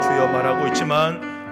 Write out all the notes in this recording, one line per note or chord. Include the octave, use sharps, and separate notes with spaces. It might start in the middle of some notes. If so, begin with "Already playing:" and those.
Already playing: C#3 F#4
F2
F2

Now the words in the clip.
주여 말하고 있지만